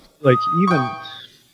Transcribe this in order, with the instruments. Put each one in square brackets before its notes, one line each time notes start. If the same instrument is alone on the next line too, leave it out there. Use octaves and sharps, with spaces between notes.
[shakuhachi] D#6
[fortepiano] G5 C#6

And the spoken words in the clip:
like even